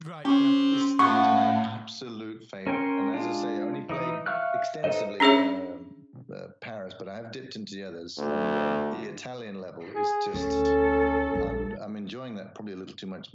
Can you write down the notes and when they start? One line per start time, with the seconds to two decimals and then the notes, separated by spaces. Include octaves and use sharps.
0.25 C#4 G4 C5 C#5
0.99 A2 F4 F#5 C#6
2.67 C#4 A#4 C#5 G5 C6
3.14 G#3 D4 F4
3.89 E3 D#4 D#6
4.26 E5 F5 C#6 F6 F#6
4.84 D#4 A4 B4 C5 D#5
5.20 C#4 D4 G#4 C#5 E5
8.18 D2
9.95 G#4
10.34 D2 C#4 A4
11.35 A#1